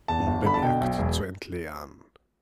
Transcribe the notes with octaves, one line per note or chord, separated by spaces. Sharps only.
E2 A5
G1
D3 B5
A5
B2 G5
B1
E1